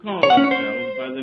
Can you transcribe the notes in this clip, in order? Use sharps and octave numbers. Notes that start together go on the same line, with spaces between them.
C#5
F#5
C#4
C#5
C5